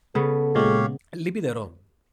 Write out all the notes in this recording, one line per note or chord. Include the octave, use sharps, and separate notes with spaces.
C#3 B3 A4
A#2 G#3 G4 C#5 F5